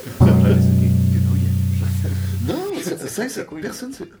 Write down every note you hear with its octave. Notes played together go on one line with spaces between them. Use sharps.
F#2 B2 F#3 G#3